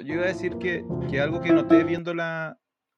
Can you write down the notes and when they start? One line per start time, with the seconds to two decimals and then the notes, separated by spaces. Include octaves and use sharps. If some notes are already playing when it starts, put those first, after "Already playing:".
0.09 A#1 A2 F3
0.49 F2 E3 A#3
0.89 E1 D2 C3 F3
1.29 A#1 A2 F3 C4
1.49 E4
1.70 G2 F3 C4 E4 F4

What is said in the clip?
Yo iba a decir que, que algo que noté viendo la.